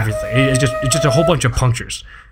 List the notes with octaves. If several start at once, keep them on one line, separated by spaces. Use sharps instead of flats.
D#5
E5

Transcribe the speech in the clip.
everything. It's just it's just a whole bunch of punctures